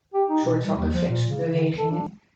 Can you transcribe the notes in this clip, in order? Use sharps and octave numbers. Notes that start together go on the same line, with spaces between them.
G4
D#4
B2
G3
D#2
F3
A#2
C#3
D3
A4
D4